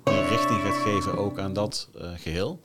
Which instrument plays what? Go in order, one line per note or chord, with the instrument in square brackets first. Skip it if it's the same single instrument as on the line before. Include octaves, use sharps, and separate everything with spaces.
[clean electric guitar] C3 D4 [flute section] E4 D5 C#6 [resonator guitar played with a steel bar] C#5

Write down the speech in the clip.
die richting gaat geven ook aan dat eh, geheel?